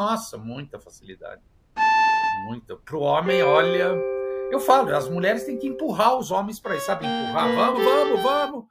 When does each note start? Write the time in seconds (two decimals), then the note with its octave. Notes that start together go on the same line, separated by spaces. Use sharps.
1.78 A5
3.26 G4 C5 D7
6.67 C#5
7.01 A#3 G5
7.42 A#3 B4
7.76 G4 A4
8.16 G5